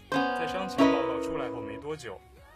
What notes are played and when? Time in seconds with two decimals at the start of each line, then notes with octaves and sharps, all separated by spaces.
0.12 B3 C#4 C5
0.78 C#4 E4 A#4 B4 D#5